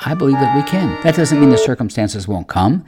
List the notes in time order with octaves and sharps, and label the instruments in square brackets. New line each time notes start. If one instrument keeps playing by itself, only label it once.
[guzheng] D5
[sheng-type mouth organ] D4 A#4 A#5 [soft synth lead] G#5
[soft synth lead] D#3
[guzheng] A3 [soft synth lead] D5